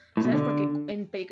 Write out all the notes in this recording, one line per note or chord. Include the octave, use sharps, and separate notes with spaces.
A2
B2
D3